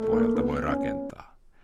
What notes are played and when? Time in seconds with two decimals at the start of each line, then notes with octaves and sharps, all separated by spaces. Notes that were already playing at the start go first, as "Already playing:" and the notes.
Already playing: A3
0.12 A#3
0.35 B3
0.68 C#4